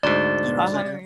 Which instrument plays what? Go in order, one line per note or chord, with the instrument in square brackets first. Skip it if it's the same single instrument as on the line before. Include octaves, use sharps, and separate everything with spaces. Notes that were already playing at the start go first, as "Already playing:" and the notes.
[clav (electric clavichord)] D2 G#2 [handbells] D5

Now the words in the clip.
You know what I'm saying?